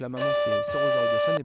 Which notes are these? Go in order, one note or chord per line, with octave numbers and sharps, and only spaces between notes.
D5
D5